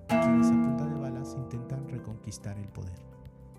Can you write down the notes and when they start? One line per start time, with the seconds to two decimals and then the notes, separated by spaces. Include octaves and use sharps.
0.09 E3 A#3 E5